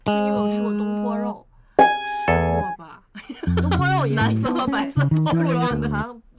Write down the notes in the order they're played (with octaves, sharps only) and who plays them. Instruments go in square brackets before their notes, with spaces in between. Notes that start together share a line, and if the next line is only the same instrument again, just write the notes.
[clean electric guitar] G#3
[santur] G#5
[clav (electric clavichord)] E2 A4
[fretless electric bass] F2
C#3
A2
B3
C#4
C#3
D#3
E3
D2